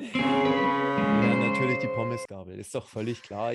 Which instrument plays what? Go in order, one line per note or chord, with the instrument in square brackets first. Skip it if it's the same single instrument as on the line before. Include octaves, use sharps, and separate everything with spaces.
[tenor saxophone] C#3 [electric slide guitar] C4 G#4
[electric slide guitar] B4
G#3
C5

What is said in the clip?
Ja, natürlich die Pommesgabel, ist doch völlig klar.